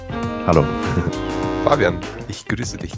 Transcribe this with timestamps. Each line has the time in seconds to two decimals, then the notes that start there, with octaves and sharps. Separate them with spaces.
0.11 C#3 A#3
0.20 A#2
0.28 G#2
0.44 F2
0.60 F#2 A#3
0.76 G#2
0.87 F#2
0.93 F2
1.09 F#2 D#4
2.16 A#2